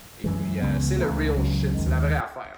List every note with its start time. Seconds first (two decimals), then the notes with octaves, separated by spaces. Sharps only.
0.24 F#2 E3 G#3
0.61 C#2 C#3 G#3 B3
0.99 C#2 C#3 E3 A3
1.36 C#2 C#3 F#3 C#4
1.75 D#2 D#3 G#3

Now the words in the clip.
Et puis, euh, c'est le real shit, c'est la vraie affaire.